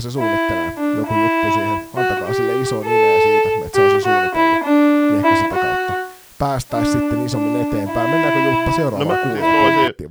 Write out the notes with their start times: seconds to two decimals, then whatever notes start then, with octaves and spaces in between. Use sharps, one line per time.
0.18 E4
0.77 D4
1.08 E4
1.97 F#4
2.27 G4
2.86 A4
3.75 G4
4.05 F#4
4.35 E4
4.64 D4
5.24 E4
5.54 F#4
6.72 D4
7.32 D4
7.92 E4
9.10 F#4
9.40 E4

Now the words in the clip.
se suunnittelee joku juttu siihen, antakaa sille iso nimeä siitä, että se on se suunnitellut, niin ehkä sitä kautta päästäisiin sitten isommin eteenpäin. Mennäänkö Julppa seuraavaan no kuulia siis voisin,